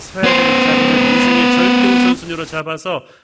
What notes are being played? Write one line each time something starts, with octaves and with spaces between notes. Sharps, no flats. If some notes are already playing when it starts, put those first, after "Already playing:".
B3 C5